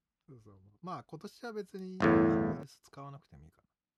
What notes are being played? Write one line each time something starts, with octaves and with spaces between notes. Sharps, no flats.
G1 E2 A2